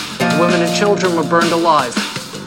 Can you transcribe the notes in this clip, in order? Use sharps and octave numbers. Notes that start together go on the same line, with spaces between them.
A#2 F3 D#5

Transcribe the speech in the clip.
The women and children were burned alive.